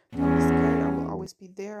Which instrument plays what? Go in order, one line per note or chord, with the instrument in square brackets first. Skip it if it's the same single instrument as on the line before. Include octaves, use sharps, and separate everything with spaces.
[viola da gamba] E2 [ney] C#4